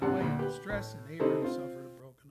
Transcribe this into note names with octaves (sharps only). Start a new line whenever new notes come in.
G#1 C3 D4 F#5
D2 A#2
G4 B4
A2
C3 A3 C4 D#4 E4 A4
C4 F4